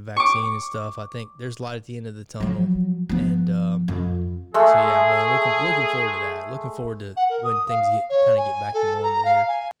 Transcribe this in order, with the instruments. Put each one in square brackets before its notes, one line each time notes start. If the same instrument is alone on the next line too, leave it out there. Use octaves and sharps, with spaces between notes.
[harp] C#6 D6
[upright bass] F3 F#3
F3 B3
F2
[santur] G#3 A3 [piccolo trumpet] G#4
[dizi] F#5
A#4
D#6
F5
C#5
G#5
A4
A#5
F5
G#5